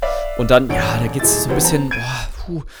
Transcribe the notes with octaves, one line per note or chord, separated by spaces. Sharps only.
B4 D5 E5 F5
D#1 A1 D4 C#5 F#5 D7
D#1 G#3 E4 A6
A#1 F#2 E3 G4 C5 F#5
C4 A5 A#5
G#6 D7 D#7